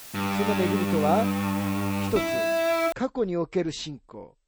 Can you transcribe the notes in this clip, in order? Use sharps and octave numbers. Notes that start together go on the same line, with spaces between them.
G2
E4